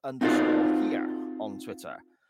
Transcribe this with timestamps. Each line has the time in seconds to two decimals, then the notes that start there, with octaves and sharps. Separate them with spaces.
0.21 C4 D#4 F4 F#4 A4 C5